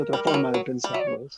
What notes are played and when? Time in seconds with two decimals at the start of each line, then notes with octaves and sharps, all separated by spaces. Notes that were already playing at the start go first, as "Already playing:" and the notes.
Already playing: A#4
0.13 G3
0.27 G3
0.34 F#3
0.54 F#3
0.84 G3
0.93 F#3 E5
1.00 D5
1.07 C#5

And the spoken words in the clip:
otra forma de pensarlo.